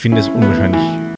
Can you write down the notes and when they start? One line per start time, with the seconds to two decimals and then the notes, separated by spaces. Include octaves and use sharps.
0.12 C#4 E4
0.35 A3
0.42 B3
0.58 E4
0.73 E3
0.81 E4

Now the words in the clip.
finde das unwahrscheinlich